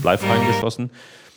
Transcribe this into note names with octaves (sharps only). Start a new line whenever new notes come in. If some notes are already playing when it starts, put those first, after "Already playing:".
G#2 G3 A#3 A#4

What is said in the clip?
bleifreien Geschossen,